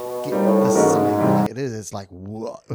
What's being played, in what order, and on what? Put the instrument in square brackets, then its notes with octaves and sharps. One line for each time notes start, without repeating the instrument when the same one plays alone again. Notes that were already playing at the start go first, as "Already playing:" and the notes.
Already playing: [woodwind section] B2
[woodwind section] A#2 [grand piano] G3 C4 D#4
[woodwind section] A2
A2
[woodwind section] G#2 [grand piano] E3 A3 C#4 F#4 A#4
[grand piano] C3 E3 G3